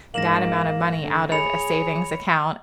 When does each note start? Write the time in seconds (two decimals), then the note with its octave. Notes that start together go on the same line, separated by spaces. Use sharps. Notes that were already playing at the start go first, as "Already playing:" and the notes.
0.14 G#2 A#3 A#6 E7 F#7
1.01 D3
1.32 G#4 C#5 B5 C#7 F7